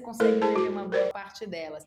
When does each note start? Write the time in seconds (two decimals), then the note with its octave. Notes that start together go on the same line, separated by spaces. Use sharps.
0.20 A3 E4 A4 A#4 C5
0.42 E4 G#4 C5 A5
0.56 F#4 D6
0.92 A#4 C5 D5